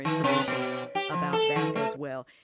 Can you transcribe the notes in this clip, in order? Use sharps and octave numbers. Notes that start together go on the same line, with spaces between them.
D#3
C3
B2
G4
F3
A4
D#3
A3